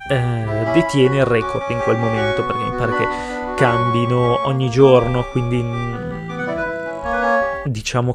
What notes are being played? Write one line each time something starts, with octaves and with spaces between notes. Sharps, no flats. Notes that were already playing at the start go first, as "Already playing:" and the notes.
Already playing: G5
G4
G4
E4
C#4 B5
C#4
F#4
F#4
C#4 D6
C#4
G4
C#4
D6
F#4 C#6
B3
B3
F#4
D4 B5
B3
D4
F#4
B5
C#4 C#6
C#4
G4
C#4
A#3
A#3
A#3 D6
G4
C#4
C#4
C#4
G4
B3
G4
B3 D6
F#5
E4 D5
B4
E4
C#4
A#3 C#5
B4
C#4 C#5
G4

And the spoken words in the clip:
uh, detiene il record in quel momento perché mi pare che cambino ogni giorno quindi mm, diciamo